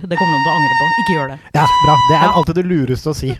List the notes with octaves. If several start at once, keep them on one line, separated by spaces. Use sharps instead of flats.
A#5
B5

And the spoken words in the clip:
Det kommer noen til å angre på. Ikke gjør det. Ja, bra. Det er Ja. alltid det lureste å si.